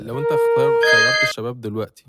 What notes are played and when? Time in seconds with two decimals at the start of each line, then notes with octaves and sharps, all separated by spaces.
0.13 A#4
0.83 D#5 G6 G#6 C7